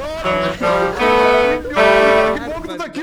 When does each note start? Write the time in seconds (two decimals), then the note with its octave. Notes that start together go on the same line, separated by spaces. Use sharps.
0.23 E3 F#3
0.62 F3 G3
1.00 A3 B3
1.77 G3 A3